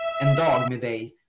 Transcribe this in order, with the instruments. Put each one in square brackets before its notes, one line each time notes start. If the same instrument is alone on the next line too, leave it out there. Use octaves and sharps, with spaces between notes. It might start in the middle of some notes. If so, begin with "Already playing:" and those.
Already playing: [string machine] E5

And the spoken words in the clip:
en dag med dig.